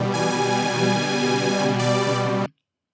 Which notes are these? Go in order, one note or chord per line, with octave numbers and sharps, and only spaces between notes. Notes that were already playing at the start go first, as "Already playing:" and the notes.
Already playing: B2 G3
G#5
D5